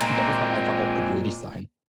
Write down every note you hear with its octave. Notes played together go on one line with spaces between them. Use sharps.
A#2 G#3 C4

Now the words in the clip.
Da muss man einfach auch geduldig sein.